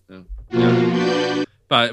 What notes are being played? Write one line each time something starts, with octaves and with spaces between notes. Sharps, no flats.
B2 F3 A#3 F4 F#4
D4 F#4 B4 D5 G6